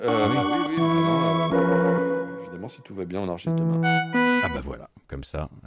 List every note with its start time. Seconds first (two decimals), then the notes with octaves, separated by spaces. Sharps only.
0.08 D4 F#5 C#6
0.77 E3 E4 C#6
1.52 F3 C#4 A#4 B4
3.47 E3
3.84 F#5
4.14 B3 B4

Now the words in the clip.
Bah oui, oui, évidemment. évidemment, si tout va bien, on enregistre demain. Ah bah voilà, comme ça,